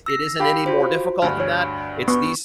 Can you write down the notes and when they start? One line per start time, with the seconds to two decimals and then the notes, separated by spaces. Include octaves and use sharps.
0.06 E6 A#6 C7
0.40 G4 F5 B5
0.66 F4 F#4 C5
1.22 D2 G2 F6
1.40 C#5
2.08 B3 C#6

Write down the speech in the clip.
It isn't any more difficult than that. It's these